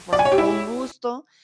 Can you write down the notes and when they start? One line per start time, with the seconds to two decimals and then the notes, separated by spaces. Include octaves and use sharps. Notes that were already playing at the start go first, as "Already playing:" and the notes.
0.13 D5
0.19 G#5
0.25 C#5
0.32 G4
0.38 E4